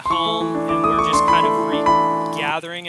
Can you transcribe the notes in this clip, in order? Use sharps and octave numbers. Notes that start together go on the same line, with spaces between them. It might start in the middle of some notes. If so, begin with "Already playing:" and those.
C6
E3 C#6
A3
E3
D4
E3 D6
A3 D#6
D6
E3 C#6
D4 C6
E3 B5
A3
E3
D4
E3 B5